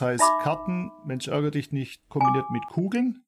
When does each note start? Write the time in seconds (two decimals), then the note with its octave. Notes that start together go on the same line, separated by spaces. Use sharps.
0.19 D#4 E5 B5 D6
2.21 G#5 D6